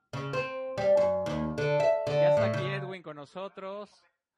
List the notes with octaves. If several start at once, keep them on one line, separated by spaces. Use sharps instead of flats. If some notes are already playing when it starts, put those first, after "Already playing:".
C#3
C4
G3
F#2
D#2
D3
E5
D3
A2
C#3